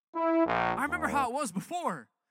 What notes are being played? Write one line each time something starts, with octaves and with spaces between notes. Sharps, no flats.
E4
A#1
D#2